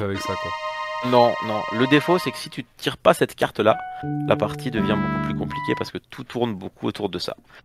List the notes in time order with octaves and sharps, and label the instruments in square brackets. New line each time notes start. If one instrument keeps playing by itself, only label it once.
[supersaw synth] D#5 A#5 C6
[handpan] F#5
D3
[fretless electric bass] D2 G3 [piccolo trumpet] E4 [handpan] E5
[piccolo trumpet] B5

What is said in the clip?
avec ça quoi. Non, non. Le défaut, c'est que si tu tires pas cette carte-là, la partie devient beaucoup plus compliquée parce que tout tourne beaucoup autour de ça.